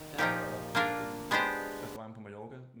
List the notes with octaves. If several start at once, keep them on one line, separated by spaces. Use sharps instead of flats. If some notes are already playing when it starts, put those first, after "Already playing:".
Already playing: D#3
A#2 F3 A#3 D#4 G4
A#3 D4 F4 A#4
G#3 B3 D4 G4 C5